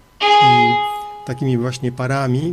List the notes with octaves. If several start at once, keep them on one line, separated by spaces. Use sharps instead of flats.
G#4